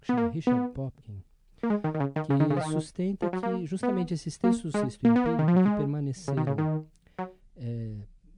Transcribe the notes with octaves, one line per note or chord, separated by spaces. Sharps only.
B3
A#3
B3
A#3
G#3
D#3
D#3
C#3
D#3
C#3
D#3
C#3
F3
D#3
F3
F#3
A#3
B3
A#3
G#3
A#3
B3
A#3
D#3
F3
F#3
G#3
C#3
D#3
C#3
D#3
F#3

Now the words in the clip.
que chama Richard Popkin, que sustenta que justamente esses textos do sexto empírico que permaneceram é,